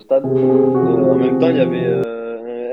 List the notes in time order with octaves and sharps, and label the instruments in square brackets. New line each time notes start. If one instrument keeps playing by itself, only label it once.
[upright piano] C3 G#4
C4
G#4
C3
F#4
F3
C3
C4
C3
F3
C3